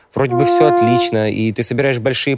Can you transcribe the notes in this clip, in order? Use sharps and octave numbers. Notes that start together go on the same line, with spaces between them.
F4